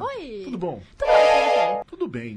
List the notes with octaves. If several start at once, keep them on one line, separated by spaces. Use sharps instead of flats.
A4 B4 D5 D#5 F5 G#5